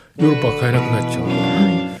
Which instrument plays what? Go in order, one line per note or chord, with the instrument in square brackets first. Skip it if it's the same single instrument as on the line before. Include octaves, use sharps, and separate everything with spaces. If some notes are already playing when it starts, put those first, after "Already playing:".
[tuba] D3 [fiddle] F#4 B4
[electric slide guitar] B2 [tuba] E3 [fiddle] B4
[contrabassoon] F#2 [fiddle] D4 F5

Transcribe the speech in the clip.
うヨーロッパが買えなくなっちゃうと。はい、